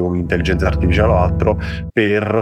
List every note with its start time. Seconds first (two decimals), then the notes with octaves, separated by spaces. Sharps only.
0.18 F#1 D2 E3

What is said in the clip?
come intelligenza artificiale o altro per